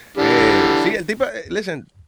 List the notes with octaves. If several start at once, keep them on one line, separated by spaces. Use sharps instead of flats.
D3 E3 G3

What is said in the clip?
Eh, sí, el tipo, eh, listen,